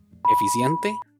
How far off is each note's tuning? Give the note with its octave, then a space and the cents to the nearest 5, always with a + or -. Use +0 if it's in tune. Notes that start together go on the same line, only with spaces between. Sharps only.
B5 -20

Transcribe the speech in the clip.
¿Eficiente?